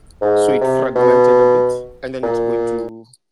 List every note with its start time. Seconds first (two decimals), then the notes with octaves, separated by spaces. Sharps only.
0.21 G#2
0.61 C3
0.96 B2
2.23 A#2